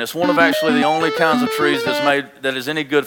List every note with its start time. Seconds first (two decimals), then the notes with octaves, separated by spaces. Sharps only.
0.24 D4
0.40 C#4
0.53 D#5
0.69 B3
0.82 G5
1.02 A4
1.17 B4
1.33 B3
1.47 A4
1.61 F4
1.74 A#4
1.86 D4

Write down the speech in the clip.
It's one of actually the only kinds of trees that's made that is any good